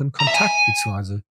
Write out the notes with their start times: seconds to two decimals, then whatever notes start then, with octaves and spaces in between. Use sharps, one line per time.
0.20 A#5
0.27 E5
0.34 G#5